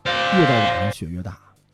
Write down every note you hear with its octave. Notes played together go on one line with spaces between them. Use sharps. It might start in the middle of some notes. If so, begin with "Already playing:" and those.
C5 D5 F5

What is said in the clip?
越到晚上雪越大，